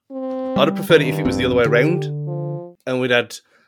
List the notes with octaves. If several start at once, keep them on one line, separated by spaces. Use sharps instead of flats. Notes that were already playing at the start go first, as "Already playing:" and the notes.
C4
G3
G2 D#3
G#1 F2 C4
D3 G4
F3